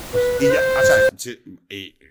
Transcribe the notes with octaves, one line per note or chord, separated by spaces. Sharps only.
B4
B4
C5